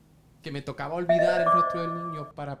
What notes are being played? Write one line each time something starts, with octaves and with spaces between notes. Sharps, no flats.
E5
D#5
C5
D5
D6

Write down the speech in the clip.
que me tocaba olvidar el rostro del niño para